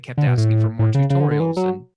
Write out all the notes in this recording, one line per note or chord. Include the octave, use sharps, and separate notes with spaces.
D3
B2
A2
A2
C#3
C#3
D3
D3
E3
F#3